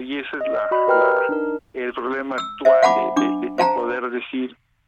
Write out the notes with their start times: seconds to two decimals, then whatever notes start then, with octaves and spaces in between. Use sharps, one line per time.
0.41 D#5
0.71 F#4 D5 D#5 B5
0.87 G4 A#4 B4 G5 A#5 F6
1.29 D4 D#4 A#4
2.38 E6
2.65 C5 E5
2.83 F5 F#5 A5 B5 D6
3.16 D4 D6
3.58 C5 F5 A5 A#5